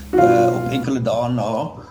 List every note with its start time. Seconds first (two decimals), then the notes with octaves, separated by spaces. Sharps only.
0.13 F#4
0.18 B2 F4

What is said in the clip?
uh op enkele dae na